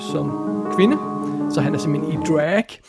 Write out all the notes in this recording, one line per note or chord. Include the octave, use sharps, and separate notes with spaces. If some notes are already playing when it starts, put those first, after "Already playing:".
Already playing: G#3 F#4
D3
D#4
G#3
F#4
G#3
D3
D3
D4
G#3
D3
D#3
F2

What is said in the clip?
som kvinde, så han er simpelthen i drag.